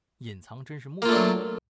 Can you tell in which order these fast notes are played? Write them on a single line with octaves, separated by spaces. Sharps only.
A#3 F4 A3 D4 F#3